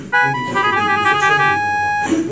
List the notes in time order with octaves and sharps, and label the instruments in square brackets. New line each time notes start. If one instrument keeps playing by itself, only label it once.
[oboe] B4 [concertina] G#5
[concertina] B5
[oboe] G4 [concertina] B5
[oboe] G#4
G4
[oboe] G#4 [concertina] G#5
[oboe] G4
G#4
G4
G#4
G4
G#4
G4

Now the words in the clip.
Punti interrogativi, vi faccio anche io una domanda.